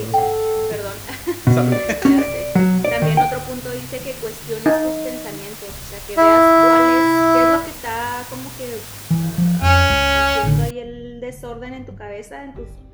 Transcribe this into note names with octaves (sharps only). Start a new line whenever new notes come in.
A4 F#5 G5
B2
D5
C#4
D5
F#3
D5
D#3
G5
D#4
E4 E5
E3
F3
F2 C#4
C#2
A1 D3